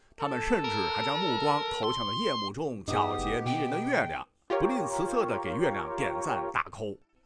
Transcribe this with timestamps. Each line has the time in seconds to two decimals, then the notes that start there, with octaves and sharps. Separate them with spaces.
0.21 A4
0.64 A#4
1.84 C6
2.88 G2 B3 D#4 G4 G#4 D#6
3.18 F#1
3.46 B2 G5
4.50 F4 G4 A#4 C#5